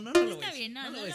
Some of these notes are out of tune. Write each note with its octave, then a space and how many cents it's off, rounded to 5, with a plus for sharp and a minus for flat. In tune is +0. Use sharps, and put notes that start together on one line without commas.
F4 +0 D#5 -30